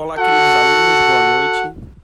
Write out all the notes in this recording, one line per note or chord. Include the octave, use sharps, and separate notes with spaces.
F#4 A4 F#5